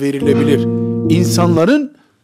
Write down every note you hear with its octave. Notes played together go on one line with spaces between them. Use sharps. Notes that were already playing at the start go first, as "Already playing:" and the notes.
A2 F3 A#3
A2 F3